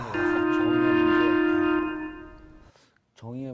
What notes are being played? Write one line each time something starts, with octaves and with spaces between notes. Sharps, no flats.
D#4 F4